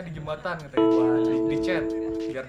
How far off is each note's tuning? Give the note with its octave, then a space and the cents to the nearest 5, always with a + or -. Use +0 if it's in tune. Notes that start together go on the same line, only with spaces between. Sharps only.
E4 +0 A4 +0